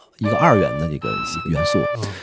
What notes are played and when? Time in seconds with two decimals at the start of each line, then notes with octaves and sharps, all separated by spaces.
0.25 D5
1.03 E6
1.56 D5